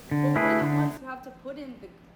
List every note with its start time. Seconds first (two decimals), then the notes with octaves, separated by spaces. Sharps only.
0.11 D3
0.36 A3 E4 G#4 B4
0.61 D3